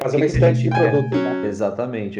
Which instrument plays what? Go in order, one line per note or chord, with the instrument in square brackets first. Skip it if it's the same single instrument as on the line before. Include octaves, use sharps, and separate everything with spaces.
[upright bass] B2 A3
[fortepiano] G5 G#5
F#3 C#4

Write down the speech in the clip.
Fazer uma estante de quer? produtos, né? Exatamente.